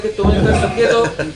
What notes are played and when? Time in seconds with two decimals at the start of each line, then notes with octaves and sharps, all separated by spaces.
0.23 D2 A2 D3 F#3 G3
0.39 E2 A#2 C#3
0.52 F#4 F5 C6 D6 D#6